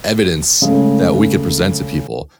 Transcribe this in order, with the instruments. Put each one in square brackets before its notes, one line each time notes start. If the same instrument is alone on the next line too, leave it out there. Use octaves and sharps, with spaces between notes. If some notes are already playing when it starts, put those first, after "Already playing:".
[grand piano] C#3 G#3 A3